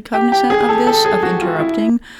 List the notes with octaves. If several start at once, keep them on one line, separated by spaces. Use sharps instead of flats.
G4
G4
G#4
A4
A4
G#4
F#4
F4
E4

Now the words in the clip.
cognizant of this, of interrupting,